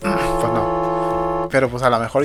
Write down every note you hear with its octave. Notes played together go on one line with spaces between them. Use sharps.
E3 F4 A4 C#5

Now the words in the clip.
pues no. Pero pues a lo mejor